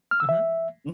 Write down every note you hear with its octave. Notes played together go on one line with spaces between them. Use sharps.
F6
E6
E5